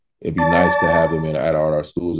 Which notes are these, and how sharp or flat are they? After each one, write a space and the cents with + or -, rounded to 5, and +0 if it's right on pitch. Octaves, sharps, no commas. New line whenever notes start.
D5 -35 A5 +0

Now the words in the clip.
it'd be nice to have them in at our, our schools.